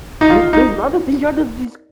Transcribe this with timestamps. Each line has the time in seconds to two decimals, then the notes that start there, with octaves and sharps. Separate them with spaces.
0.21 D#4
0.30 F4
0.53 D#4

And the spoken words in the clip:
Não fez nada, 100 jardas de